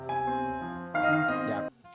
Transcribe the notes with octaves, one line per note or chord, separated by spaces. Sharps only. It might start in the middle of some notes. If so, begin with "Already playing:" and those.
Already playing: C3
G#5
C4
F3
D#3 F5
D#5
F5
C4 D#5